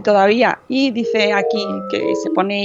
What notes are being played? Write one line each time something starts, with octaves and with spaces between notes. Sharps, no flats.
G#4 A#4
G4 A4 A#4 D#5 F5 F#5
G3 C#5 D#5 D6 E6
C5 E6
E4 G#4 A4 C5 D5 B5
D#4 E4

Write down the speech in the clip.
todavía, y dice aquí que se pone